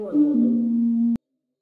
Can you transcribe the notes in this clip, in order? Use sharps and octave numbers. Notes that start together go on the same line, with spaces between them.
D4
A#3